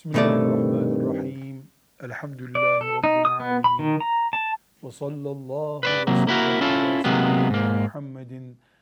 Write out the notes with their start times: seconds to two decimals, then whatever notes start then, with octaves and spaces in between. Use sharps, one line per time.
0.14 G2 B2 D#3 A3 C4 D5
2.55 D5
2.81 A4
3.04 D#4
3.25 D#6
3.40 B3
3.64 B5
3.79 D#3
4.00 A#5
4.33 A5
5.83 B4 C5 D5
6.07 C3 F#3 A#3
6.27 A#3 E4 F#4 A#4
6.61 C#4 E4 F4 A4
7.04 C3 F#3 G#3 A#3 B3
7.50 G#2 A#3